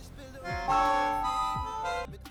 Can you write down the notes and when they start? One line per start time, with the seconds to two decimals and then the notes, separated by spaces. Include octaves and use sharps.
0.44 F#3 F4
0.68 D3 C#5 G5 A5 E6
1.24 B5 D#6
1.65 A4
1.84 B4 C5 F5